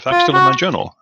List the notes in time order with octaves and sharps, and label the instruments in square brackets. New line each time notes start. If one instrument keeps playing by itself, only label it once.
[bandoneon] F4
F#4